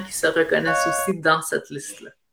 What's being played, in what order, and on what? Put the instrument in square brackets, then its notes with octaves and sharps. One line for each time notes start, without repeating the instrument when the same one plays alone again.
[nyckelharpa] C#5 [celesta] D#5 F5 F#6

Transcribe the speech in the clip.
qui se reconnaissent aussi dans cette liste-là.